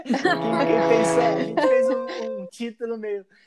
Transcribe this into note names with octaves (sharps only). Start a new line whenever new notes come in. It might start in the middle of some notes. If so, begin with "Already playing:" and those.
C#3 E3
C5